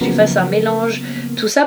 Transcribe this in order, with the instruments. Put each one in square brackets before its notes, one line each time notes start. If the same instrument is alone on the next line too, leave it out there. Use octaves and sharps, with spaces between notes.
[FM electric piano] C#3 F3 F#3 A#3 B3 A#4